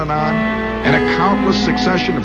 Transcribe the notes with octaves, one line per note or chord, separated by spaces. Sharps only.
A3
B3 G#4
G#3 C4
B3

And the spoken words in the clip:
and on, and a countless succession of